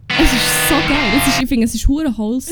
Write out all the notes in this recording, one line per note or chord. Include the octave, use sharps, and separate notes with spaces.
D#3 B3
C3 F5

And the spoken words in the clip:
es ist so geil. Es ist, ich finde, es ist hure wholesome.